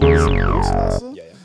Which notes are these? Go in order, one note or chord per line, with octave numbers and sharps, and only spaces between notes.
D#2 C#3
F#1